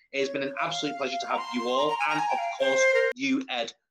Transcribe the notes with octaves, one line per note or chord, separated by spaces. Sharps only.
C#5
F5
A#5
C6
A#5
A#5
G#5
A#5
G#5
G5
F5
C5
A#4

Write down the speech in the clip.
It has been an absolute pleasure to have you all, and of course, you, Ed,